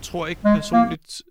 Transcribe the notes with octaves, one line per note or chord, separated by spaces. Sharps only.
G#3
A#3